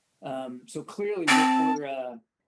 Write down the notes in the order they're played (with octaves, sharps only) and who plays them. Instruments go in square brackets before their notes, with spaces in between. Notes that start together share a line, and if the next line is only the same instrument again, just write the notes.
[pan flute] C4 [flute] A5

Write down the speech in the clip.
Um, so clearly, we're we're, uh,